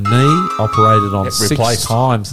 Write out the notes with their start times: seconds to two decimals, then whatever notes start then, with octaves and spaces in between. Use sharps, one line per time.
0.05 C4 D#4 G#4 E6
0.23 D#6
0.28 D6 E6
0.50 D6 E6
0.73 C#6 D#6
1.86 C6 D6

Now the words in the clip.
knee operated on six times